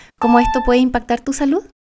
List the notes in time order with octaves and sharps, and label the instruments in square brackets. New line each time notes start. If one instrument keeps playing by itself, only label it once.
[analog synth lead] A5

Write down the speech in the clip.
cómo esto puede impactar tu salud?